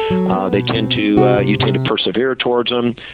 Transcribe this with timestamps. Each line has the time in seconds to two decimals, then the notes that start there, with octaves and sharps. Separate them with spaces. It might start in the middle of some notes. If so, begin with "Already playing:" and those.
Already playing: A4
0.10 F#3
0.31 B3
0.53 B2
0.75 C4
0.96 C4
1.17 C3 F#4
1.39 C3
1.60 C3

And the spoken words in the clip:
Uh, they tend to uh, you tend to persevere towards them.